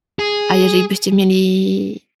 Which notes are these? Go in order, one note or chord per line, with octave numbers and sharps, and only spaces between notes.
G#4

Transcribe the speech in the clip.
A jeżeli byście mieli